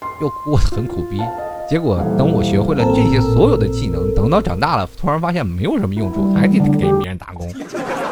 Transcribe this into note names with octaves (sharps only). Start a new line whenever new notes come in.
C6
F4
F5 A5
D#5
D#1 E3 F5
A1 A#2 C4 A4 A#4 E6
E4
G3
E3
D3
G4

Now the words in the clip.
又过得很苦逼。结果等我学会了这些所有的技能，等到长大了，突然发现没有什么用处，还得给别人打工。